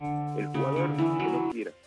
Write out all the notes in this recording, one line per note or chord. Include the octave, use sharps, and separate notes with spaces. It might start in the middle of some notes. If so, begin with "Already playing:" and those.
Already playing: D3
C#3
D3
E3
F#3